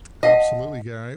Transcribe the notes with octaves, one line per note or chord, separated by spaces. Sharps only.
D#5 F5 F#5 A5